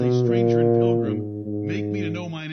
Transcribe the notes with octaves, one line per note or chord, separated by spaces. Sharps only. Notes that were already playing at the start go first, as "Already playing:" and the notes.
Already playing: B2
A#2
G#2
G#2